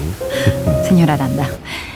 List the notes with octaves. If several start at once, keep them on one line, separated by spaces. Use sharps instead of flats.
C5
C3 C#5
F2
D#5
F2
F#2
F#1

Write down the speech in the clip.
Señora Aranda,